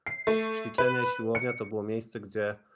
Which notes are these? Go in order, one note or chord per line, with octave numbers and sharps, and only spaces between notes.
C7
A3
B4
C#7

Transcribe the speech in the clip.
ćwiczenia i siłownia to było miejsce, gdzie